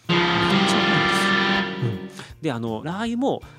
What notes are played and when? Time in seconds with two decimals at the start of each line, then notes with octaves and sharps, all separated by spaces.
0.09 C#2 C#3 F3
0.50 C2 F#2 G3 F4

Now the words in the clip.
めっちゃうまいんですよ。うん。で、あの、ラー油も、